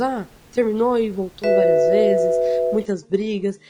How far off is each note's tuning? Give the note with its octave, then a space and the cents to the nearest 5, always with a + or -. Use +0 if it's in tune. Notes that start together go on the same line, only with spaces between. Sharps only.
F#4 +0 B4 +0 E5 +0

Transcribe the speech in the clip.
Ah, terminou e voltou várias vezes, muitas brigas.